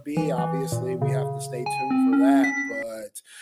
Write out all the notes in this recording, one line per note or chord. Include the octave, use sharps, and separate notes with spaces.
E3
E3
A#2
C#3
G#5
C4
C#4
B6